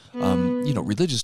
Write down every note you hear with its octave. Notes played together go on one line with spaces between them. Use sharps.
B3